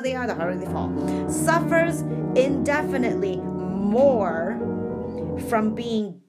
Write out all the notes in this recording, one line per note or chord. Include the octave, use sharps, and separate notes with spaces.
F2 A#4
D3 F#3
F2 F4
D3 F#3 D4
D#2 D#4
D#3 F#3 D4
D#2
A#4
D#3 F#3 G#4
F#4
F4
F2 D#4
D3 F#3 F#4
F4
D#4
F2 F4
D3 F#3
A#1
G#2 F#3
A#1 G#4
G#2 F#3 A#4
F1 B4
F2 D3 F3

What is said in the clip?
they are, the harder they fall. Suffers indefinitely more from being